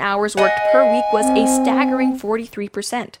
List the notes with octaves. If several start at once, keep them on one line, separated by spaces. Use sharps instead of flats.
D#5 F#5 G#5
C4